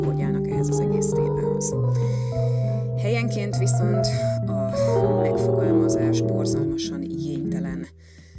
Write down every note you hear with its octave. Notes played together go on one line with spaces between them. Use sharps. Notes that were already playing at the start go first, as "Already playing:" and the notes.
Already playing: D3 F4 G4
G3
D3 G#4
G#4
G3
A4
D3 A#4
B4
G3 A#4
B2 C5
B4
A#4
G#3
B4
B2 E5
G#3
B2
G#3
B2 F5
F5
G#3
E5
A#2
G3
A#2 C#5
A#4
G4
G3 G#4
F#4
A#2 F4
G3 E4
A#2 E4
G3
D3
F3 G#3
D3
F3 G#3